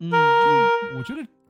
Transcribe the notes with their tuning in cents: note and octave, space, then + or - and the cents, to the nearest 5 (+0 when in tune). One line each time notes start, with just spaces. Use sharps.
A#4 +5